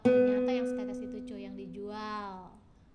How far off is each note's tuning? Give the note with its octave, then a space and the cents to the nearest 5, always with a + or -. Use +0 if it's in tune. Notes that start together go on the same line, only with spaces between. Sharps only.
B3 +25